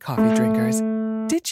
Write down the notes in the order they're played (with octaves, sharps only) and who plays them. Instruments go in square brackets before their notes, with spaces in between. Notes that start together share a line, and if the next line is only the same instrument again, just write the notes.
[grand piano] A3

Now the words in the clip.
coffee drinkers. Did